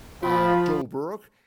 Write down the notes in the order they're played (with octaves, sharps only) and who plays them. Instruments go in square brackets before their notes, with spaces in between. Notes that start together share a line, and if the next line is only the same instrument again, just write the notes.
[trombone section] F3 [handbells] F4 [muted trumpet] B5